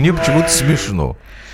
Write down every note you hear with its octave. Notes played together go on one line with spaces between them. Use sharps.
F4
E3 E4
E3
G2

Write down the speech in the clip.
мне почему-то смешно.